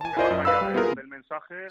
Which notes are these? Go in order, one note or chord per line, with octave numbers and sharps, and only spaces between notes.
G#5 A5
E4 F4 A#4 C5 D5 D#5
F#2
B4 F5 B5 E6
G3
B3 E4 F4 G#4 A#4